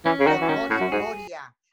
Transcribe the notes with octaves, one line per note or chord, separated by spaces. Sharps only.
E3 C#4
C#3
D#3 F#4
E3
D#3 C#4
A2 F#4
F#2
G#2 G#4